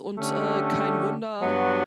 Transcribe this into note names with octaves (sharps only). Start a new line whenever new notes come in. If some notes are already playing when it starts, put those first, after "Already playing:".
D3 A3 C#4 G4
G2 F#3 B3 D4 F#4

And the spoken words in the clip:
und äh, kein Wunder,